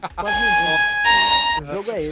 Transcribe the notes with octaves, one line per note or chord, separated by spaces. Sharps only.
G#5
A#5